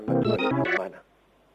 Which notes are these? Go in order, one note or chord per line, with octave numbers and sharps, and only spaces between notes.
C3 E3 A#3 C4
A#2 G#3 A3 E6
C4 A#4 D#6
C3 C#4 E4
F4 F#4 C#5 D5 E5 F#5